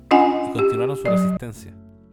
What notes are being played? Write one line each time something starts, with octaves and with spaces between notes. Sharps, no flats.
C#4 D4 F4 D#5 F#5 G#5
G4
F#3 D5